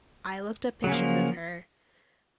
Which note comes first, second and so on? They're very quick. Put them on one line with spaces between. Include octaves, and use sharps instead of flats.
F#3 C#3 C#4 A#3 F3